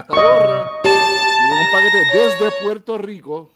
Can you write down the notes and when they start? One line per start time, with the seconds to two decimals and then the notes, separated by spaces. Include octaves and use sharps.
0.13 D#5 C#6
0.85 G4 A5
1.52 A#5 A#6
2.11 C#5